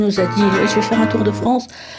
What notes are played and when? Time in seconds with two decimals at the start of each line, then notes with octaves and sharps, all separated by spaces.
0.16 A#2 A4 A#4
0.40 A#2 C4 D#5 G5
0.52 D#4 F#4 A4 B4 C5 D#5
0.92 G#2 D#4 B4